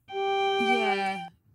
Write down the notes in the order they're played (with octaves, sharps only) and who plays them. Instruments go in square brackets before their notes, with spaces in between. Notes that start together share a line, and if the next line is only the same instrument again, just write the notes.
[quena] G4 [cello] G5